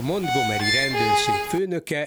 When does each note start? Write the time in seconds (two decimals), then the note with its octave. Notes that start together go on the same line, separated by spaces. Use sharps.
0.25 F#5
0.62 A6 C7
0.94 G#4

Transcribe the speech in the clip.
Montgomery rendőrség főnöke,